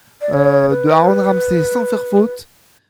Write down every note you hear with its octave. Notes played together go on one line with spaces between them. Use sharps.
D5
C#5
B4